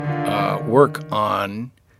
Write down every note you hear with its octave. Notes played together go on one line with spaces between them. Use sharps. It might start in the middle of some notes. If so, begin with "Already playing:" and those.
Already playing: D3 D#3
F4
D#3